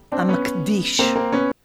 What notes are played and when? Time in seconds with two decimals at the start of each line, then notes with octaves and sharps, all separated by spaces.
0.12 C4 D4
0.28 B3 C#4
0.99 A#3 C4
1.16 A#3 C4
1.32 B3 C#4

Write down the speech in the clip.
המקדיש.